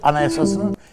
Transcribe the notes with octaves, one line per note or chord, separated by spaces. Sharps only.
E4
G3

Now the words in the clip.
Anayasası'nın